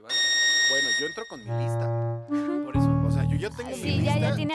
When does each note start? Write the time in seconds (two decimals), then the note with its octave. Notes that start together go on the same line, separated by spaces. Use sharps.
0.11 A#6
1.43 A#2
2.31 D4
2.74 D#1 C#4
3.82 F#2 A#2 D#3 E3 G#3